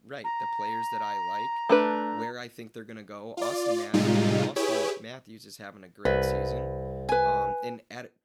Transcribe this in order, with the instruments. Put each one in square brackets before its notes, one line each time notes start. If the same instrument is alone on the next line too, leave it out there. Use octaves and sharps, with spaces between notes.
[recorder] A#5
[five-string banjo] A3 D4 B4
[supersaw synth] F4 D5
A2 C3 G3 G#3 D#4 F4
E4 G4 G#4 B4 C#5
[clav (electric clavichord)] C2 [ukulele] B4
[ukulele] B4 G#5